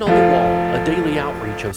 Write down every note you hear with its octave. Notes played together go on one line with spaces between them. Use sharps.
F1 F2 F3 A3 F4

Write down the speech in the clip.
on the Wall, a daily outreach of